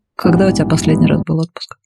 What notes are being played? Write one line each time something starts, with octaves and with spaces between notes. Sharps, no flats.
A#1 G#2 E3 G3 B3 F#5
A#1 G#2 E3 G3 B3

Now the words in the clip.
Когда у тебя последний раз был отпуск?